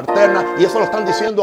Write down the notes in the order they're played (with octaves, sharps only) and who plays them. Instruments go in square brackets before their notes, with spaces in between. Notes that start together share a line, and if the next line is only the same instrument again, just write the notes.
[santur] A#3 D4 F4 D#5
C5
A4